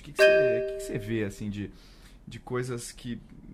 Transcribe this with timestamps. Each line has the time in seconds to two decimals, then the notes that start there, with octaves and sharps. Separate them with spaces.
0.19 G4 D#5 G6 G#6 D#7 G7